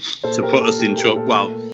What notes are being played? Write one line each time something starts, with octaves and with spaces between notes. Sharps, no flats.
A#2 A4 C5
G4 A#4
A#2
A4
A3 G4
G4
A#2
A4
A3